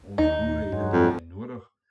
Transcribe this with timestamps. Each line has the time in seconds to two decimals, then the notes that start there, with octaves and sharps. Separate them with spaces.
0.18 D#2 D#4
0.72 G2 F#3 G#3
0.93 F2